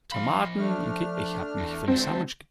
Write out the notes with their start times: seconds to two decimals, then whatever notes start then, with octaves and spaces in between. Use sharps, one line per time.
0.12 F3 F5 B5 C6
0.58 A3 D4 F6
1.59 E2
1.88 D2 G#3 C4 F#4 A5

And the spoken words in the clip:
Tomaten. Und ich habe mich für ein Sandwich